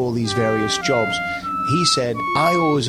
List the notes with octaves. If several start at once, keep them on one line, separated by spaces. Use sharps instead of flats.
G4
F5
E6
C#6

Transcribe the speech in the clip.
all these various jobs? He said, I always